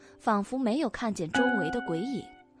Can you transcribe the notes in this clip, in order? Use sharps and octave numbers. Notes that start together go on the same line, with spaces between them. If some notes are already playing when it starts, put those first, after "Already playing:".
C4 F#5 G#5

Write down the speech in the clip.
仿佛没有看见周围的鬼影，